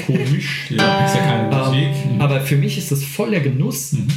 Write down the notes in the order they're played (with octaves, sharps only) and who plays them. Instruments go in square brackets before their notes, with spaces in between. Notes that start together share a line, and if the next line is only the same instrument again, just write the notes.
[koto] G3 G5